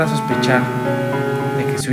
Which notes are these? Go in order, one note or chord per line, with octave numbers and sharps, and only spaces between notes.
A3
B2
B2
C#4
C#3
C#3